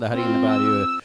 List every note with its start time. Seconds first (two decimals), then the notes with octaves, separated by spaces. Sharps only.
0.12 C4 F4
0.51 E6